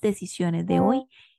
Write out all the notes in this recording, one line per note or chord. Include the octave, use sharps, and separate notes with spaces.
C4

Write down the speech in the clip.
decisiones de hoy